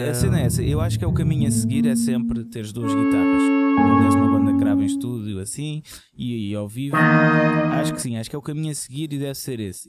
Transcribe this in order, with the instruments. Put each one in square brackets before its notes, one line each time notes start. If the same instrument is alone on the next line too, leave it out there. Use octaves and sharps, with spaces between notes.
[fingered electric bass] E2 B2 D#3 F#3
D2 G#2
F#2 A2
E2 C3 E3 F#3
A2 A3 A#3
A#3
[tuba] C#4 [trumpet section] A4 C#5
[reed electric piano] G2 A#3 G#5
[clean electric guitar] E2 D#3 [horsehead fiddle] A#3 D#5